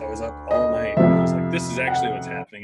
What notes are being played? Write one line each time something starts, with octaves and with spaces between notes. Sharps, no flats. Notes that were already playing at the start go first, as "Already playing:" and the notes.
Already playing: D2
D#5
F2 C3 F3 E5
F#5